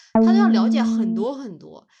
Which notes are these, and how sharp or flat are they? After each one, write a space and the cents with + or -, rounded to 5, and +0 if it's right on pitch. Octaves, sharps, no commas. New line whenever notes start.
A3 +40